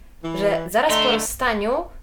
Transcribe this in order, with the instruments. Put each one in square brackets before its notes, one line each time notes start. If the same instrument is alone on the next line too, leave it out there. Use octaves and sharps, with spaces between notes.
[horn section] E3
[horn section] D3 A3 [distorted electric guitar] F3 C6 [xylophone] D#5 A#5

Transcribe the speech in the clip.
że zaraz po rozstaniu